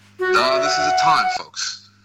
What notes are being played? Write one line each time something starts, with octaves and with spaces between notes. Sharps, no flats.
F#4
D5
E5
F#5